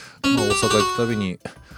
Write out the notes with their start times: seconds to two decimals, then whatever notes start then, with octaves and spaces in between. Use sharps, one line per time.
0.24 C#4
0.38 F#4
0.50 G4
0.62 F#4
0.70 G4
0.79 F#4